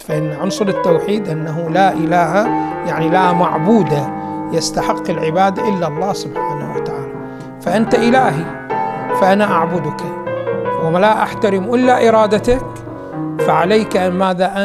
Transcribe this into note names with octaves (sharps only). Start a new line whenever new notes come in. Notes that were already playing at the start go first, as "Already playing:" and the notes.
D#2 C5 D5
D#2
D5
C#5
D#2 C5
B4 C#5
F3 G#4 A#4
D3
D3
D#2
D#2
F3
D#2 G4 A4
F3
D#2
G#4
D3 G4 A4
G#1
G#1
G2
G#1
G#1
G#1 A4 B4
G2
G2
D3 A4 B4
D3
G#4 A#4
G#1
F3 A4 B4
D2
G#4 A#4
C3
C3
C3
D2
G4
D2 F#4 G#4
C3
C3
E1 G4 A4
C3
A4 B4
E1
C2 A4 B4
C2
F3
A#2 C5
C#5
A#4 C5
C2
B4 C#5
C2
C2
A#2
F3
A#2 B4 C#5
C2
A#2
F#1
F#2
D#3
F#1 A#4 C5
F#2
F#2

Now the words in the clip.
فإن عنصر التوحيد أنه لا إله يعني لا معبود يستحق العبادة إلا الله سبحانه وتعالى. فأنت إلهي فأنا أعبدك وما لا أحترم إلا إرادتك فعليك أن ماذا؟